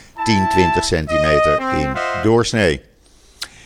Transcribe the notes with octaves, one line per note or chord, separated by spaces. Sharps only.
E4 A5
D#5
C4
F4 C5 D#5 E5 F#5